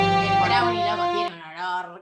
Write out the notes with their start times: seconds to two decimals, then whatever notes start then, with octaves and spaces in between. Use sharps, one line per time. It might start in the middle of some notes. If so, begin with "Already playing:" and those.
Already playing: G#1 G2 F3 G4
0.60 F4